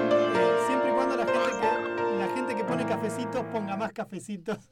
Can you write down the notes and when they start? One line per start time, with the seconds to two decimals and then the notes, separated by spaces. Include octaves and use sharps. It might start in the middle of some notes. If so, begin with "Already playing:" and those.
Already playing: A#2 A3 D4 F4 C5
0.11 D5
0.35 A#4
1.28 C5
1.63 A5
1.98 A#4
2.67 A2 E3 A#3 E4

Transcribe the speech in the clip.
Eh, siempre y cuando la gente que la gente que pone cafecitos ponga más cafecitos.